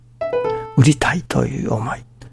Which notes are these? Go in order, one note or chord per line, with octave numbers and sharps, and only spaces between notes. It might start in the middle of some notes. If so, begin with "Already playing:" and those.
E5
B4
A4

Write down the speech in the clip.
売りたいという思い、